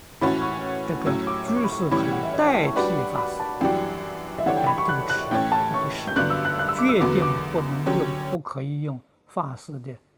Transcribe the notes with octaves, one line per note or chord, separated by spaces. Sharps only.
A2 E3 A3 C#4 F#4 B5
C#6
A2 F#3 C#4 E6
D6
D6
C#6
B5
C#6
A2 E3 G3 C#4 B5
G5
F#5
E5
C#5
G5
A5
C#6
G3 D4 F#4 B4 D5 B5
B5
A5
F#2 E3 G3 D4 F#4 G5
E5
E3 G3 D4 A4 C#5 F#5
G5
B5
C#6
F#6
F#6
A2 E3 A3 C#4 G5
A5
C#6
G6
G2 D3 F#3 B3 D4 F#6
E6
F#6
F#6
E6
D6
E6
E2 D3 F#3 B3 F#4 D6
D6
D3 F#3 C#4 G4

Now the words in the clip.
这个居士可以代替法师来主持仪式，决定不能用，不可以用法师的，